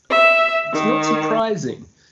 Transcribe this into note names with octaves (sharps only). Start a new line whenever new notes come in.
E5
D#3